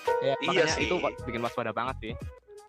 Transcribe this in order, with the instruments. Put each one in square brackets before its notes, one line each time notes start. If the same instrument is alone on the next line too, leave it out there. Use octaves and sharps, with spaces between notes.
[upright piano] A#4 B4 A#5